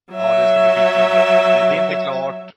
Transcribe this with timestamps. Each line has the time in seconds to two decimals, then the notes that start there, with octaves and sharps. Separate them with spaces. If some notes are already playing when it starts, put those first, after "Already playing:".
0.12 F#3 E5